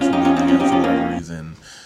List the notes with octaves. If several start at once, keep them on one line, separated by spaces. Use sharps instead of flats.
C#4 F4
D#4 G4
C#4 F4
C4 D#4
C#4 F4
D#4 G4
C#4 F4
A#3 C#4